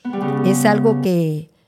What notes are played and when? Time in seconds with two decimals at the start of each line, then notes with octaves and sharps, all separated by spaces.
0.05 B3
0.13 G3
0.22 C#3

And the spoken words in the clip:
Es algo que